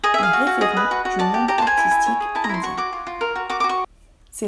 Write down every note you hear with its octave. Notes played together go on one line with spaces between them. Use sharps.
G#4 D#5
E5
G#4 F5
F#4
F#4
G#4 D#5
B4
F#4
F#4
D5 A5
G4
G4 A#5
A5
C5 G#5
E4
E4
C#5
G#4
E4 A5
A#5
E4 C6
F#4 C#6
F#4 D6
F4
F4
A#4
F#4
F#4 D6
D6
F#4
C#6